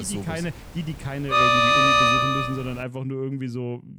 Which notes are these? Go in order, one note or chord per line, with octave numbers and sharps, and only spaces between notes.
D5 D#6